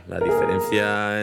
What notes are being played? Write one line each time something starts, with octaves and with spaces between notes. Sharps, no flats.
A#4
G#4
A#4